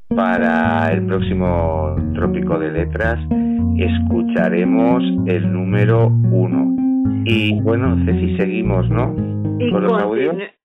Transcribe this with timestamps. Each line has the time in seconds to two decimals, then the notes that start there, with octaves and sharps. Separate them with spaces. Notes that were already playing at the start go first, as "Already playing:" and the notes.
0.11 A#3
0.38 A#3
0.65 G#2
0.92 F#3
1.18 F1
1.45 F1
1.71 F1
1.97 D#2
2.24 F#3
2.51 D#3
2.78 D#2
3.04 D#2
3.31 A#3
3.58 F2
3.84 A#3
4.11 A#3
4.38 F#3
4.65 C4
4.91 F#3
5.18 G#2
5.44 F#3
5.72 A#2
5.99 A#2
6.24 F#3
6.52 C4
6.78 C4
7.05 G#2
7.31 G#2
7.59 C3
7.85 F2
8.11 F#3
8.39 F#3
8.65 A#1
8.91 D#3
9.18 G#2
9.45 D#3
9.71 F#3